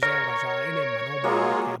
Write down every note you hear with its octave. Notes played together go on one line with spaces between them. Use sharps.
A#4 C#5
F#3 G#3 A#3 F4 G#4